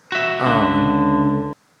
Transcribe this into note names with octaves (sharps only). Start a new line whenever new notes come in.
F#4 E5
C#2 D3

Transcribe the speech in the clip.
um,